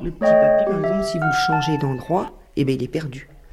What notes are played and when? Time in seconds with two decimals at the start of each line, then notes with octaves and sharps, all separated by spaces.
0.21 A3 C#5 D#5 G5
0.67 G4
0.84 E5
1.22 F#5 F6
1.52 A5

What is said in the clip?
le petit papy, par exemple, si vous le changez d'endroit, eh ben, il est perdu.